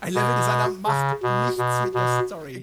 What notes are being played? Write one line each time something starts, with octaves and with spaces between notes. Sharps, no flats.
B2
C#3
B2
B2
B2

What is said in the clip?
Ein Leveldesigner macht nichts mit der Story.